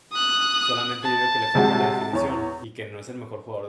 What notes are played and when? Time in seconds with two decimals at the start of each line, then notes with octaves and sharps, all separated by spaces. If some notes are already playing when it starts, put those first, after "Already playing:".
0.12 D#6 F#6
1.03 A5
1.55 C3 G#3 F#4
2.13 E2 C#5